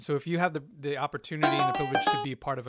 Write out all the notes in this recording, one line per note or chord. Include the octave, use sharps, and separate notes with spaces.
E4 F4 G5
F#4
G4
G5
G#4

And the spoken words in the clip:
So if you have the the opportunity and the privilege to be a part of